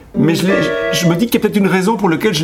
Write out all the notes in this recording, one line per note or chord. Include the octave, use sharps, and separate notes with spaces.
G3
A#4 C#5 D5 E5 A6 B6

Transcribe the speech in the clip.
mais je, je, me dis qu'il y a peut-être une raison pour laquelle